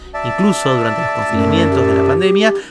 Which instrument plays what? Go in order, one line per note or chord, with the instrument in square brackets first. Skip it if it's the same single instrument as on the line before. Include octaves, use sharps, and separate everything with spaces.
[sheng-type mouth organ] D5 E5 A5
[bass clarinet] F#2 [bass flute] A3
[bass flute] G4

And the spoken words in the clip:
Incluso durante los confinamientos de la pandemia,